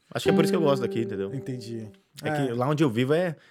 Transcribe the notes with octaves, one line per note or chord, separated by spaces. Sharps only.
G3 G4